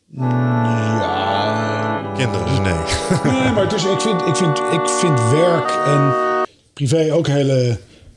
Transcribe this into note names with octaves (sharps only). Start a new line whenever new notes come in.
C#3 E3 A3 D4
C#3 E3 G3
A#3 D4 F#4
A#3 D#4 F#4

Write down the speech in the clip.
Ja. Kinderen, dus nee. Nee, maar het is, ik, vind, ik, vind, ik vind werk en privé ook hele